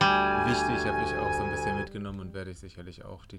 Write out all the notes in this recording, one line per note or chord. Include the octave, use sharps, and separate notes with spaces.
D2 G3 G#5